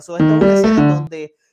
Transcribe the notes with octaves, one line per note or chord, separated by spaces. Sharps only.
D#3
G3
A3
D3